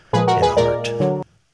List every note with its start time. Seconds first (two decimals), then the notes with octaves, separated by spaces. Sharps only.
0.13 A#2 F3 G#3 G#4 B4
0.27 F#4 A#4
0.42 G#4 B4
0.57 A#2 G#3 A#4 D5
1.00 D3 F#3